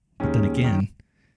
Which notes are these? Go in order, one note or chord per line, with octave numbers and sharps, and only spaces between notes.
D#2 D#3 G#3 C#4
D#3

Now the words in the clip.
but then again,